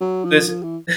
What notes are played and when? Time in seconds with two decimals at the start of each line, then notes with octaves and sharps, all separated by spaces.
0.01 F#3
0.25 F3
0.48 F3
0.63 E3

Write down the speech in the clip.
Entonces,